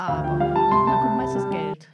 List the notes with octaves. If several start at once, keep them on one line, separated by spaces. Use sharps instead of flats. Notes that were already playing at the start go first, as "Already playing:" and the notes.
D2 F5
F3 G5
G3 F5
G3 A5
C2 C6
C2 A5
C3
C2
G3
G3